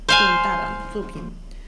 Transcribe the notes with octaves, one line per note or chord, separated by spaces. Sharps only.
C5 F5 G#5